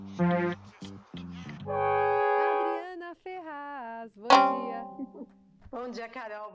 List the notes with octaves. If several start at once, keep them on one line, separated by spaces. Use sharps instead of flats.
F3
G#4 B4 C#5 G5
G3 C4 C#4